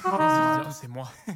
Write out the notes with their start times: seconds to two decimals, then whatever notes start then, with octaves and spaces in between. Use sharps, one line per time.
0.05 F#4
0.11 G3
0.18 D#4